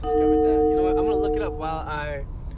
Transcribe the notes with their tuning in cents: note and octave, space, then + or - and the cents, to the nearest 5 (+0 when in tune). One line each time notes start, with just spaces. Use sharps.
D#4 +0 A4 +45 F#5 -10